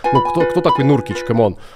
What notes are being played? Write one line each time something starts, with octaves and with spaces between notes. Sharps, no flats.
F4 B4 G#5
B5
G#5
F4 B4
B5
F4 B4 G#5
F4 B4